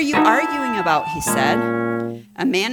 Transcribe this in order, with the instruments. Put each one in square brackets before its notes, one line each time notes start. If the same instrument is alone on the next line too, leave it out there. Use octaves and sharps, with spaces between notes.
[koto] D#4 F#4 B4 [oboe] E4 [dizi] A5
[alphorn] A#2 [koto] G#3 [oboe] C#4